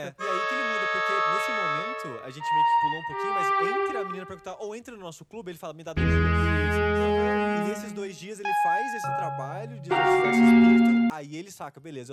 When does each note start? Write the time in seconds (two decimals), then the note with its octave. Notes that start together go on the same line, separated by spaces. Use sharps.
0.21 A4 C#5 D#5
2.42 A#5
3.14 G4
5.97 E2 G#3 G#4
8.45 G#5
9.04 C#3
9.91 F#4 G4 F5 A#5
10.25 A#3